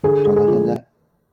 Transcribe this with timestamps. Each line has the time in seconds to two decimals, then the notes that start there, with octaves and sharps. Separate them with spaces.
0.03 D3 G#4
0.25 G#3
0.36 G#4
0.48 F3